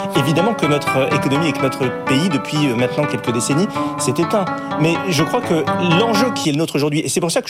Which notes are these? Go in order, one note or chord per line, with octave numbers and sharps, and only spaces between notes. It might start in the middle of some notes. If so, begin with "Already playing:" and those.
Already playing: G3
C#4
C#4
E4
G4
G3
C#4
E4
B3
D4
A4
G3
B3
D4
A3
C#4
D3
D3
A3
C#4
G3
C#4
F#4
A2
G3
C#4
C#4